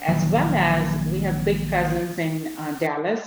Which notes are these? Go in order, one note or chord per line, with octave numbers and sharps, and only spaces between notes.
A#1 D#3 F#3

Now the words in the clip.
as well as we have big presence in uh, Dallas